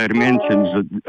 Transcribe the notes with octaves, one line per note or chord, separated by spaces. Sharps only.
G#4
F#4
G#3
D4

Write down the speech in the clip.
Armencem